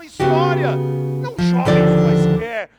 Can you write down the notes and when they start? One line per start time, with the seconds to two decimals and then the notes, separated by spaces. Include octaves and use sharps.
0.20 C#3 B3 F#4 G4
1.39 F3
1.65 D#2 D3 F3 D5